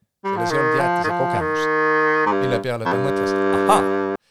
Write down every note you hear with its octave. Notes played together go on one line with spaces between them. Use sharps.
G3
F3
D#3
F3
D#3
F3
D#3
G#2
G2
F2
G2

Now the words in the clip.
selles ei olnud jäätise kogemust. mille peale ta mõtles, ahaa,